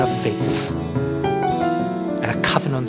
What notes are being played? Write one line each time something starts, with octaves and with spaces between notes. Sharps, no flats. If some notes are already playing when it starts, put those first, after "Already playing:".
Already playing: F#4 F#5
F#3
C#3
E2
C#3
F#3 G4 G5
F#4 F#5
B3
F4 F5
F#3
D4
F#3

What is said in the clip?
of faith and a covenant